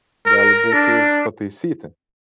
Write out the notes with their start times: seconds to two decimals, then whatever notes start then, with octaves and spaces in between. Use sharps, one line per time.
0.26 A#4
0.73 D4